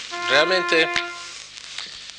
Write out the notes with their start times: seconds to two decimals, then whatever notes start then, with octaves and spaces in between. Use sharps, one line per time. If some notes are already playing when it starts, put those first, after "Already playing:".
0.13 F4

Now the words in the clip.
realmente